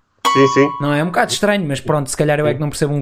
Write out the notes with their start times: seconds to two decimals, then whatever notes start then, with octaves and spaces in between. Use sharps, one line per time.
0.25 B5 C#6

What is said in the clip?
Sim, sim. Não, é um bocado estranho, mas pronto, se calhar eu é que não percebo um